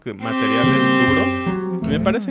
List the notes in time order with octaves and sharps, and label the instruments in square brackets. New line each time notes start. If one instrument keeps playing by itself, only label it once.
[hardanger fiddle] C4 G4
[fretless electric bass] C#3 G3 A#3
F#2
F#3
D1 D#2 A3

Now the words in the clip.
que materiales duros. Y me parece